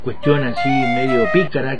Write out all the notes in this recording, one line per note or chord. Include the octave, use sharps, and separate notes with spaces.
D5
F5
F#5
F5
E5
D#5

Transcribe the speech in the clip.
cuestión así medio pícara